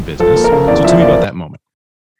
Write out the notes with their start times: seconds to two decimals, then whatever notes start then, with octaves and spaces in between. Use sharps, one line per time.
0.19 F3 A4
0.36 A#3
0.44 A#4
0.52 C#3
0.68 E2 D5
0.84 F3 E5
1.00 A#3 D5